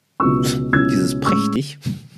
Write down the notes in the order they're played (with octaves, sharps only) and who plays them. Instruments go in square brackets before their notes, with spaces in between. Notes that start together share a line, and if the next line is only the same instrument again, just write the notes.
[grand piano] C#2 B2 F#3 C#4 E4 C#6 E6
C#2 B2 F#3 C#4 E4 E6 G#6
A2 G#3 C#4 C#6 E6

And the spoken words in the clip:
dieses prächtig